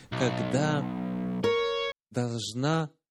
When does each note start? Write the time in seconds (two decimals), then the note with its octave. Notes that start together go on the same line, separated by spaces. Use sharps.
0.12 B1
1.44 A#4 C#5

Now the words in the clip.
когда должна